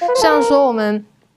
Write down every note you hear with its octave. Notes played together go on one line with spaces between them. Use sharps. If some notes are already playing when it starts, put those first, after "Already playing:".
F4
B4
C5
A4
A#4